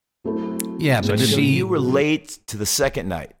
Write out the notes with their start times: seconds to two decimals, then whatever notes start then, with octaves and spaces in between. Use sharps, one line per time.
0.24 F#3 A3 C4 E4 A4
1.00 A2 G#3 C4
1.76 C#3 F#3 C4 F#4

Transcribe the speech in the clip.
yeah, So but did- So she. you were late to the second night.